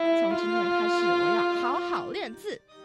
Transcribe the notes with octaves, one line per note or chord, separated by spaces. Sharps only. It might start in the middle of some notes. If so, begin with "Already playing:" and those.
Already playing: E4
F4